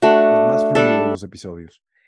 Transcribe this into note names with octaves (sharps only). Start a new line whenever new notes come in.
A3 D4 F#4
G3 D4 A4